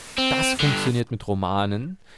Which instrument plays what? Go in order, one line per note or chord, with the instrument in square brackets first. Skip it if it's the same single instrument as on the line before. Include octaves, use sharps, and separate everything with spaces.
[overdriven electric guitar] C4
G2 D3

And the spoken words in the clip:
Das funktioniert mit Romanen,